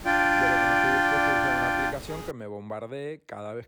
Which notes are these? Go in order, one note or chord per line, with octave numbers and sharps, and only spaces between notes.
D4 F4 D5 G5
G#4